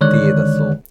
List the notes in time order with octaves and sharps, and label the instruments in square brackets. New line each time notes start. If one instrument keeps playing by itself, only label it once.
[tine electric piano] D3 D#3 G#3 C#5 D5 F#6